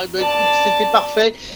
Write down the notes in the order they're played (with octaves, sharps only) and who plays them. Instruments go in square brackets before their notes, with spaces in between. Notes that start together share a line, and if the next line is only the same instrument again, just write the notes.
[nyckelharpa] D5 A5